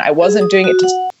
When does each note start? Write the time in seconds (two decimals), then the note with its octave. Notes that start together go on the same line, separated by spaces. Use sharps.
0.22 G#4
0.41 D#6
0.64 F#4
0.83 F#5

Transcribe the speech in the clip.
I wasn't doing it to